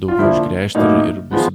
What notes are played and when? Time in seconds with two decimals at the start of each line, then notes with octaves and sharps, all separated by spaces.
0.08 F4
0.19 D3 F3 A#3 E4
0.75 A2 F#3 A#3 D#4
1.31 F3 G#3 B3